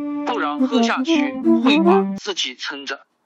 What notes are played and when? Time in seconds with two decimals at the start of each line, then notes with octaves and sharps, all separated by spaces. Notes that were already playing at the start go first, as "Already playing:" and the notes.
Already playing: D4
0.58 C4
0.72 C4
0.77 A#3
0.96 C4
1.07 E4
1.15 C4 D4
1.44 A#3 E4
1.62 C4
1.70 D4
1.73 G3 E4
1.84 F4
1.91 G4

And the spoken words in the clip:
不然喝下去会把自己撑着。